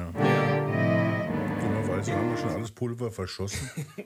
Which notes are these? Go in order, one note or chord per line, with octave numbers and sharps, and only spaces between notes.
A#2 D3 G3 A#3 G4
A2 C3 F3 E4 D#5
D#2 G#2 D3 F#3 B3
D#3 D4 F4